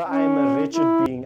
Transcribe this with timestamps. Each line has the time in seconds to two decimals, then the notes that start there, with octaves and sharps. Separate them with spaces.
0.06 C#4
0.72 E4